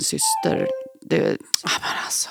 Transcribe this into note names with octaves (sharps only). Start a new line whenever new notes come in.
A5
G5
C5